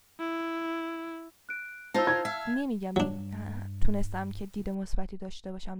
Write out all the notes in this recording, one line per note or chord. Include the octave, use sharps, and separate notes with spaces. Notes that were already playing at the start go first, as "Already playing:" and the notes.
E4
F#6 D7
D#4 F4 C5 A5 E6
G#6
E5 F5
G2 F#3 D4